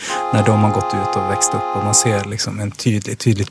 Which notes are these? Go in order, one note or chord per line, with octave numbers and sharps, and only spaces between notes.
C4 F4 G#4